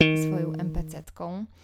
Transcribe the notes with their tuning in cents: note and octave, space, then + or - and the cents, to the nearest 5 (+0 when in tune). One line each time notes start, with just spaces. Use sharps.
D#3 +15